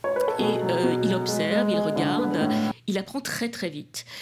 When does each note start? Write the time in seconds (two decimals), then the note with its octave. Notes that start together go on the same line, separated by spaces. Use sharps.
0.04 C#5
0.16 B4
0.28 A4
0.39 B2 G#4
0.62 F#3
0.83 B2
1.05 F#3
1.28 G#3
1.51 G#3
1.74 G#3
1.96 D3
2.18 B3
2.41 A2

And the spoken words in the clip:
Et euh, il observe, il regarde, il apprend très très vite.